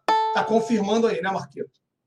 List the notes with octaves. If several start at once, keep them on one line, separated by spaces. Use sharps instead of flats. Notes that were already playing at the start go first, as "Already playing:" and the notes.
A4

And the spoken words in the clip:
está tá confirmando aí, né, Marquito?